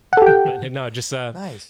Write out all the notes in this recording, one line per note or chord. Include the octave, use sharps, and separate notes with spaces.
G4 A4 F#5 G5